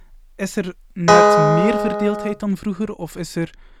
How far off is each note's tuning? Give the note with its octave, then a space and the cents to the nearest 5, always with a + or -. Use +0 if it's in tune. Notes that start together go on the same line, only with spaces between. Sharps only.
G#3 +0 B4 +20